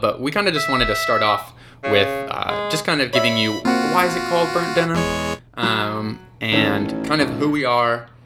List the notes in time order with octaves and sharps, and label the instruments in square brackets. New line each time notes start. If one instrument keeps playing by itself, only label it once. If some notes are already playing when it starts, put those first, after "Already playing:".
[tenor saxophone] E5
C#3
G#3
[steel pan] C#5 D5 E5 [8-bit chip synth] B5
[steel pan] A#3 C4 F#5 [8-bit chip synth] F4 F#4
[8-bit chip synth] E2 G#3 C#5
[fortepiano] F#3
[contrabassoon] A1 [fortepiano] D#3 C#4 A4
[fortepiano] G#1 [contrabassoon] C#2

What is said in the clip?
But we kind of just wanted to start off with uh, just kind of giving you why is it called burnt denim, um, and kind of who we are,